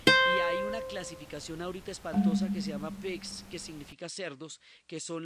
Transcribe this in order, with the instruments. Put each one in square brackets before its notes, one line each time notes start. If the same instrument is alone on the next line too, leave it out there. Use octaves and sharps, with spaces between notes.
[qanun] C5
[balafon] G3 G#3